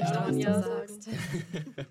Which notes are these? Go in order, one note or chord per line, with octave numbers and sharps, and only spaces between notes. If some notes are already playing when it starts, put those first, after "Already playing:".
D3 E3 F5
C#3 C4 D#4 F#4
G#2 F#3 G3 A4 D#5
A#4